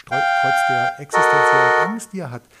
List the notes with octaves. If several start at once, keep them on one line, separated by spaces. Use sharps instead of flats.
F5 G5
F#4 A4 A#4 D#5